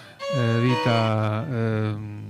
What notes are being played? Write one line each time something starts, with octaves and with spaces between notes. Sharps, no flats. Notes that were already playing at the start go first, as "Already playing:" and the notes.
C#5
D#4 B4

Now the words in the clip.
eh, vita eh,